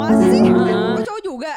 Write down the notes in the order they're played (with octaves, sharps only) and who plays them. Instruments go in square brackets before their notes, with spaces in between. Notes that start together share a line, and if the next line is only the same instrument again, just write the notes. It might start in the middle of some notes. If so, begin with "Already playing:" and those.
Already playing: [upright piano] A2
[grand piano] A3 [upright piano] C#4
[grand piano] F#3 [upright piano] F#4
[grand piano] A3
[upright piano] A#2 [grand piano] F#3
[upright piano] F4
A3
A3